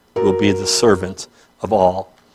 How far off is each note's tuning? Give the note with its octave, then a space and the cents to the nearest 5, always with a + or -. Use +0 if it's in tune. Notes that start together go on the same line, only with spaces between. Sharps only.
F#4 +0 A#4 +0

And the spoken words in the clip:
will be the servant of all.